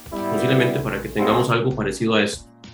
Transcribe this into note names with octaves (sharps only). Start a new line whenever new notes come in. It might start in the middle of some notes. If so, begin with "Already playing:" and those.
G3 B3 E4
B2 F3 G3 G#3 B3 C4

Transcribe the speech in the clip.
posiblemente para que tengamos algo parecido a esto.